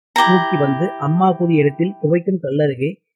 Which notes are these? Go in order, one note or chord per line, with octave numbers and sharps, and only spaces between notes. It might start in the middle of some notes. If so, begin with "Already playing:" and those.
E4 G4 G#4 A#5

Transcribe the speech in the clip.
தூக்கி வந்து அம்மா கூறிய இடத்தில் துவைக்கும் கல்லருகே